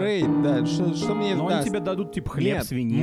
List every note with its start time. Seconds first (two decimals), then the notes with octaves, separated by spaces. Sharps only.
0.22 D#3 E3 D4
1.01 A#3 G#4 F5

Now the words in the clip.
рейд, да. Что, что мне Но это они даст? тебе дадут типа хлеб, Нет, свинины.